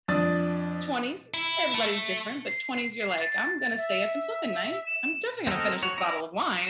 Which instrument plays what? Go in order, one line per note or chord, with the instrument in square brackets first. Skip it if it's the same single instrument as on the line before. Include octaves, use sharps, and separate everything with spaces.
[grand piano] F2 D4 D5 D#6 A6
[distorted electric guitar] E4
A3
[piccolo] C7
C7
A6
E5
E7
[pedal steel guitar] C4 A4 A#4 D#5
F#4 C#5
E4 D5 A#5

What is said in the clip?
20s everybody's different, but 20s, you're like, I'm going to stay up until midnight. I'm definitely going to finish this bottle of wine.